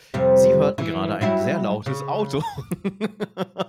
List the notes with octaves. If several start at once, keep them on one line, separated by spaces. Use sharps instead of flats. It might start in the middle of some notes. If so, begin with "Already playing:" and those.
F2 C3 G3
E3
F#3 G3 E4
C#3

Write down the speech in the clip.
Sie hörten gerade ein sehr lautes Auto.